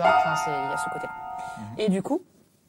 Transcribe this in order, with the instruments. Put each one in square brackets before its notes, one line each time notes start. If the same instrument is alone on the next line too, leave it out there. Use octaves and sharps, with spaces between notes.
[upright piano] F5 F#5 A5 A#5 D#6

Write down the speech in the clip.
vois, enfin c'est il y a ce côté-là. Et du coup,